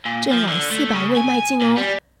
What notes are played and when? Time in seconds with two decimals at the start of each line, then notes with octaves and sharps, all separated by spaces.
0.06 A#2
0.33 F3
0.48 D3
0.71 A3
0.94 C#3
1.17 G#5
1.61 A#2
1.77 G3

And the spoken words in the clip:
正往四百位迈进哦。